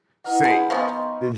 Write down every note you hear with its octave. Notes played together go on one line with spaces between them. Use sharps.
E4 B4 D#5 F5 F#5 A#5
G#4 G5 B5
F3 B3 D#4 G#5 C6 C#6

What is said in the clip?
saved. Did